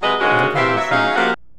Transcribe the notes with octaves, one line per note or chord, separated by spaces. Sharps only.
C3 F#3 G#3 B4 D#5
G#2 D3 G#3 A#3 C#4 F#4
C3 E3 C4 G4 E5 F5
F#3 E5
F#3 C#4 D#4 G#4 F5
F3 A#3 F#4 G4 F5